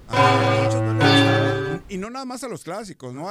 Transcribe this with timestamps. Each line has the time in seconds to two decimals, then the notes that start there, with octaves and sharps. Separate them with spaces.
0.13 A2 C3 B3
1.01 C#3 G4